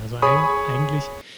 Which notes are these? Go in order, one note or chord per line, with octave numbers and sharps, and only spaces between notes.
G#4 C#5 G#5 B5 C#6 D#6